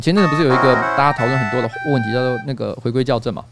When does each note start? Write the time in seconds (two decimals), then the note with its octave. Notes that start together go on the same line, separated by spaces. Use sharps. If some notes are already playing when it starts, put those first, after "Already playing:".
0.17 D#5 A5 C#6 D#6
0.49 C4 C#4 E4 F#4 A#4 D#5
0.81 C#4 E4 C5 F#5
1.03 G5 A#5
1.18 E5 F#5 A5
1.73 G5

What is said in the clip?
前阵子不是有一个大家讨论很多的问题，叫做那个回归校正嘛？